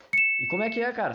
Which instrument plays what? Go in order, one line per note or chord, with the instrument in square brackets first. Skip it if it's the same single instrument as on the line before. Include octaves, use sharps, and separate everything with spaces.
[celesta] C#7 E7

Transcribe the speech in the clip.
E como é que é, cara?